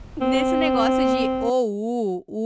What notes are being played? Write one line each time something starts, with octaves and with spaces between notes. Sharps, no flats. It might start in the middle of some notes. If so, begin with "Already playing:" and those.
C4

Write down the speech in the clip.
Nesse negócio de ou, u,